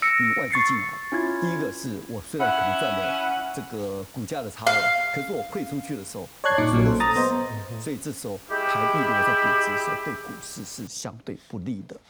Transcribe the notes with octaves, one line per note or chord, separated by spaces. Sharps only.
E6 A#6 C#7 D7
C#6 A6 C7 C#7
C#4 E4 F4 G#6
C#4 E4 F#5
F5
C#5 D5 A5 F#6 G#6 C7
A#2 D#4 C#6 D6
A#1 A#2 F#3 C#4
A4 C5
A#5 D#6 A6
B3 C5 D#5
G#3 E4 G4